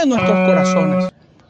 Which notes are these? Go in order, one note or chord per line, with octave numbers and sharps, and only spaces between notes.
F#3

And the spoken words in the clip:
en nuestros corazones